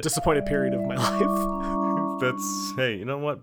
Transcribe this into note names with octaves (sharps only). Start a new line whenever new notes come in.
F5
E5
G3 D5
E4
G3 E5
D6
G3
C#6
E4 D6
A#5
C#4 C#6
G3
G3
D4
D4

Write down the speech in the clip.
disappointed period of my life. that's hey, you know what?